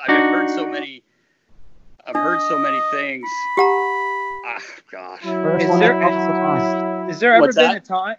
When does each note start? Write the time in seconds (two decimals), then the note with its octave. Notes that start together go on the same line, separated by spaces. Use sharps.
0.08 D4 D#4 F#4
2.15 D4 D#5
3.24 B5
3.57 G4 F#5 A#5
5.23 F#3 E4